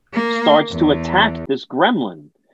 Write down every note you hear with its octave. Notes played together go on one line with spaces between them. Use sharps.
A#3
E2